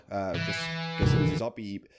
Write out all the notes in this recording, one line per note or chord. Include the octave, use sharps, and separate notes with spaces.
E3
D3 D#3